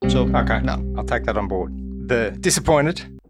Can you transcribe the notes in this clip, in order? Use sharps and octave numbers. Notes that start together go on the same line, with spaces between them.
B1 B2 G3 C4 G4